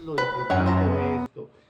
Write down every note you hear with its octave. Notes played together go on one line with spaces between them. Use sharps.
B4
F#2 C#5 F#5 G#5
C5 A5 A#5
B3